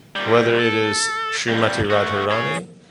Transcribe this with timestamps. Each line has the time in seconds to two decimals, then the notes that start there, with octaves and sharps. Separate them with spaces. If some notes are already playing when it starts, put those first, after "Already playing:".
0.16 A#2 G3
0.59 A4
1.48 F2 G3
1.90 A3 F#4
2.31 G#4 C#5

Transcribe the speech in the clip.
Whether it is Srimati Radharani